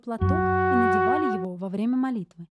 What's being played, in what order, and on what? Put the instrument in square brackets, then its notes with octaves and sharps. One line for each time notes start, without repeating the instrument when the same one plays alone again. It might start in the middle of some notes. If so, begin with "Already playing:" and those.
[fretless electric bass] F#2 [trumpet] F#4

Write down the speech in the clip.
платок и надевали его во время молитвы.